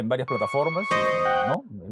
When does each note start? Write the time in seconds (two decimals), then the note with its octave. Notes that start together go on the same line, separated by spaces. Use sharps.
0.28 C#6
0.91 C5 D#5
1.25 F#5 G5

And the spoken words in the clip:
en varias plataformas, ¿no?